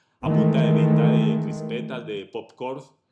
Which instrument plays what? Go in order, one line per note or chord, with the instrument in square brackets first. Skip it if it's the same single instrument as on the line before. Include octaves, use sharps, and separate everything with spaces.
[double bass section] D#3 E3 G#3 A3